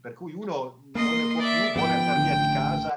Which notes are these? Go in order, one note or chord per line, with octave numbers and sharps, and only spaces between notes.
A#3 D#5 C6
D5 E5
G#2 F3 B3 G5
A1 D3